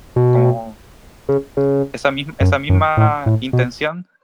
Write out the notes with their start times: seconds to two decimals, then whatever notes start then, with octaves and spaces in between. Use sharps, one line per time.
0.16 B2
1.29 C#3
1.57 C#3
2.41 F#2
2.69 F#2
2.97 A2
3.26 A2
3.53 B2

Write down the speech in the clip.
como esa misma, esa misma intención